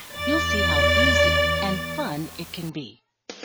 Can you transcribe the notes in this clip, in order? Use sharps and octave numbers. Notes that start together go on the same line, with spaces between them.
E2 D5 A6